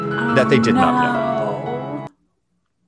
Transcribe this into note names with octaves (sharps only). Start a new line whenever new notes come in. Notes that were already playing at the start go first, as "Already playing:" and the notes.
Already playing: C#3 E3 G#3 E6
F#6
E6
C#6
E6
C#6
B5
E5
F#5
F#5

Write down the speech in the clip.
Oh, that they oh, did no. not know.